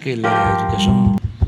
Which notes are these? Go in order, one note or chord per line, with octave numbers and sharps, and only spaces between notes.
F3 G4 A#4
G3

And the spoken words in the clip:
que la educación